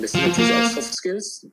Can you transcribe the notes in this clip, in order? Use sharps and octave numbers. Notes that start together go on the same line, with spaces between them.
F3
F3
A#3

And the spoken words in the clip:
Das sind natürlich auch Soft Skills.